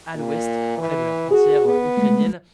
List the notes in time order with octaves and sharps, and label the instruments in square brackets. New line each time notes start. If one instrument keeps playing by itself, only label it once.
[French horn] A#2
E3
[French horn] F#4 [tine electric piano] G#4
[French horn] B3
[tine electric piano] G#3 A3